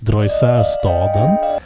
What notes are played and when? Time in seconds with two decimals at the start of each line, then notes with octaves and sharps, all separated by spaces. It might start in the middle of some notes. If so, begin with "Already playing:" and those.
0.20 D5
0.29 D#5
0.58 D5 F5
0.80 F5
0.86 D#5 G5
1.02 G#5
1.13 D4 F4 G#4 D#5 G5
1.43 D5 F5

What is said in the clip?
dra isär staden